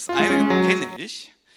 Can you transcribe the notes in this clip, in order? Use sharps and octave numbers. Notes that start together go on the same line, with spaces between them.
F4
G#3
C#4
G#3
F#3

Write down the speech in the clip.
Das eine kenne ich,